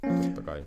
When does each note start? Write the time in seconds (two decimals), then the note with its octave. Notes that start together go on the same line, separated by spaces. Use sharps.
0.03 C#4
0.07 A#3
0.10 F3